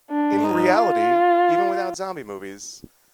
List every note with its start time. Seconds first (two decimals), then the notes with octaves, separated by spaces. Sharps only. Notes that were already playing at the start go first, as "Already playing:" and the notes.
0.11 D4
0.44 D#4
0.77 F4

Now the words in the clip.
In Yeah. reality, even without zombie movies,